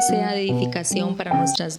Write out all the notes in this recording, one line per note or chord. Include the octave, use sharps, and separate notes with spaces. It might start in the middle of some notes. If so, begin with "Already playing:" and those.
Already playing: F#5
F#3
B2
G3
C#3 G5